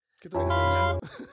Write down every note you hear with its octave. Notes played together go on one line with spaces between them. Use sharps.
F2 C#4 E4 G4
F5 B5 C6